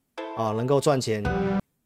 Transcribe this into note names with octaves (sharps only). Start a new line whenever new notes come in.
E4 A4 C5
G2 F3 G3 B3 C4 F#5